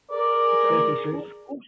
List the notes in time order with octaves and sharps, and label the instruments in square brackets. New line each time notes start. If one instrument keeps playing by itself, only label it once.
[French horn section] G#4 A#4 [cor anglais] D5